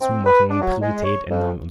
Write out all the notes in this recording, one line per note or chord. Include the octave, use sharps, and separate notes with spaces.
C4
B4
D4
F#3
G#3
C#5
F2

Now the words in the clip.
zumachen, Priorität ändern und